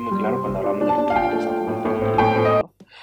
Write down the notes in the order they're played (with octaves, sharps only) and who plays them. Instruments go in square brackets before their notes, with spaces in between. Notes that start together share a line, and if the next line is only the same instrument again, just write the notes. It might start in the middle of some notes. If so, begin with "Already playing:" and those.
Already playing: [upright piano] C6
G3
C3
C3
D4
D4
A5
D4
F5
F4 G5
A3
F4
A2
A2
C4
A2 G5
C4
D#5